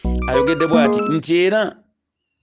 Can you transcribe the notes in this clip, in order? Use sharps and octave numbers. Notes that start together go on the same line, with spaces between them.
B1
D6
B4
F6
D6
A#3
G#3
E6